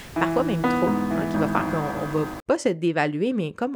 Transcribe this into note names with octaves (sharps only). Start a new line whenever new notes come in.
E3
E3
B3
G#2
E3
G#1
G#1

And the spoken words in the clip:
parfois même trop, hein, qui va faire qu'on ne va pas se dévaluer, mais comme